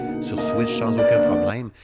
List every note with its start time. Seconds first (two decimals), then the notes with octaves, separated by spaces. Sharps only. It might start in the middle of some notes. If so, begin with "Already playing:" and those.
Already playing: B2 D3 A#3 F#5
0.08 D#4
0.23 D#4
0.38 A#3 D#5
0.54 A#3
0.68 B2
0.83 A#3
0.98 B3 D5
1.13 D3
1.29 D3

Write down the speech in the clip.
sur Switch sans aucun problème.